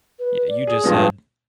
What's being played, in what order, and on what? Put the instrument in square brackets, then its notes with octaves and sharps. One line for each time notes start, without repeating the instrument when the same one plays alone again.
[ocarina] B4
D5
[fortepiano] G#4
[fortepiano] G2 F3 G#3 [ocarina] B4